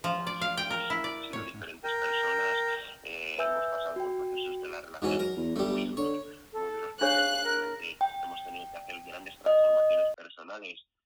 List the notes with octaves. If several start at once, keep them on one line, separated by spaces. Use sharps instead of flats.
F3
D5
F5
G5
A#4
E4
D5
C#5
A#4 G5
B4 E5 G#5 E6 G6
F#4 G5
G#2 B2 E3 C#4
F#3 A#4
E2
G1 G3 A3
D3 C#5
A4
D4 G#4 C#5 F5 F#6
A#4
G5
D#5